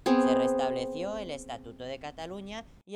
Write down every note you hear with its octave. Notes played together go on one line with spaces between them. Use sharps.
B3 C4 G#4